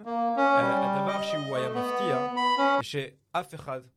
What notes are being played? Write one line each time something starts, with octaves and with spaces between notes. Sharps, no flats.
A#3
C#4
G3
D#5
D#5
A3
B3
B5
C#4